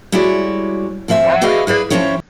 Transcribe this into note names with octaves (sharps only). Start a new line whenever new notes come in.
G3 G#3 E4 F#4 C#5 D5
F2 F3 C4 E5 G#5
F#4 G#4 B4 D5 D#5 F5
E4 G#4 B4 D5
F3 F#3 C4 C#4 E4 C#5